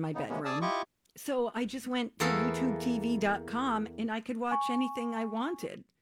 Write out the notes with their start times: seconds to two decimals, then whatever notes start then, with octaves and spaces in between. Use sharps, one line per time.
0.15 C#3 B3 D#4
0.29 C3 E3 G#3 A#3 B3 C#4
0.45 G#4 D5 G#5 A5 D#6 E6
0.62 E4 F4 G4 D#5 C#6 D6
2.20 E2 A#3 G#4 A4 B4 F5
4.51 G#5 C#6